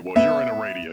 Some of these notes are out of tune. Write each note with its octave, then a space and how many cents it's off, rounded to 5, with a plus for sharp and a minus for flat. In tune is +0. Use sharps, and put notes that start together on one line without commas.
B3 +0 E5 +0